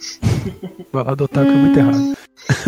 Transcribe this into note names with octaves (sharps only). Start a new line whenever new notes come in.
C#4